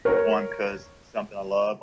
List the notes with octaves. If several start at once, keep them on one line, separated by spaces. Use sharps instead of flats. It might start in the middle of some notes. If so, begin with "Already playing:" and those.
A#4 C#5